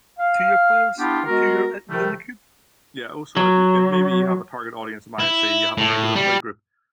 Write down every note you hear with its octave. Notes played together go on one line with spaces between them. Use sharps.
F5
B3 D4 E4 F4 G4
G#3 B3 F#4 A#4
C3 D#3 F3 G3 A3
F#3
E4
A2
G3